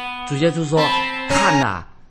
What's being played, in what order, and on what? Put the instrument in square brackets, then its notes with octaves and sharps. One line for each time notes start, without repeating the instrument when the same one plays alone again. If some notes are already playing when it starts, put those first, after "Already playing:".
Already playing: [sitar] B3
[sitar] C4 [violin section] A5 B5
[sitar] C#4 [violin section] G#5 A#5